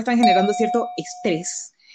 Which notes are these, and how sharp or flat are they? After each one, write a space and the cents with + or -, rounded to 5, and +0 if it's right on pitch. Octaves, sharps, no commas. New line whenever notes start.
F#5 -40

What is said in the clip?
están generando cierto estrés.